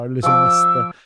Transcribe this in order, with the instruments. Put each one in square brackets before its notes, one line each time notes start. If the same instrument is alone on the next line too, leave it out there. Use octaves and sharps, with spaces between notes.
[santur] F3 D6 [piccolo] E6